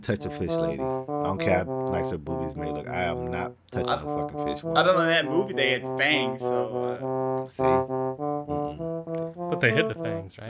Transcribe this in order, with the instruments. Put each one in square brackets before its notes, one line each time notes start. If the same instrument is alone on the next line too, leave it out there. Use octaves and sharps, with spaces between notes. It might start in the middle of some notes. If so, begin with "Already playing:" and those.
[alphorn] D3
E3
C3
D3
E3
C3
C3
D3
B2
B2
D3
D3
E3
E3
C3
B2
C3
C3
B2
B2
C3
C3
C3
D3
D3
E3
E3
F3
A3
E3